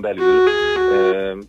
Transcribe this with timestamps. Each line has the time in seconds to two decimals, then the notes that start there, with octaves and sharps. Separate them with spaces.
0.18 F#4
0.47 G#4
0.76 F#4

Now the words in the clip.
belül ö,